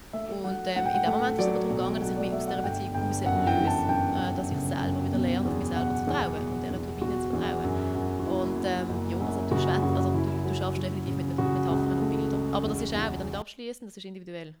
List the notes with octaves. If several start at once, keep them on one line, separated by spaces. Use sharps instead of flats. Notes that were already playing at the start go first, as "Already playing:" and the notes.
A3 E5
F#3 F#5
A2 F#5
G5
F#5
A3
F#3 D5
B1
F#3 F#5
D5
A3 E5
F#5
G1 G5
G1 G5
F#2 F#5
G5
E3
A5
F#2 G5
F#2
C#3
F#2
B2
E2
B2 F#5
E2
B2
E2
B2 F#4
E2
F#2
F#2
F#4
F#1 E4
F#1
F#1
F#2
C#3 F#4
F#2 F#4
C#3 E4
F#3
F#3
C#3
C#3 F#4
C#2
A3
C#2
E2
E2